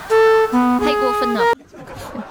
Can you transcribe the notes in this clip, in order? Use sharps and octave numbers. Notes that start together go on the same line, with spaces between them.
A4
B3
G#4
A#4